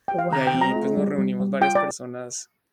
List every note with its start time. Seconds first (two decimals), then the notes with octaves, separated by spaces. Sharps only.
0.08 G4 G5
0.19 F5
0.33 C4 A#5
0.47 G5
0.55 C4
0.61 A#5
0.76 F4
0.97 G3
1.18 G3
1.40 G3
1.61 F4 G5
1.75 D5